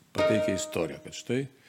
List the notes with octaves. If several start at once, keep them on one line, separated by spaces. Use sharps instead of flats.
D#4 A#4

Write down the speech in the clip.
pateikia istoriją, kad štai